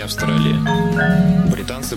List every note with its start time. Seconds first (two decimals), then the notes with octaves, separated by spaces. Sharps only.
0.18 D#3 A3 D6
0.66 F3 G#4 A#5
0.96 D3 E3 F#3